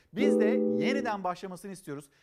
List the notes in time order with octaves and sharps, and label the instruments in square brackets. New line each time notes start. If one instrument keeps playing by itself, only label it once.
[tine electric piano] A3 D#4 G4 G#4 B4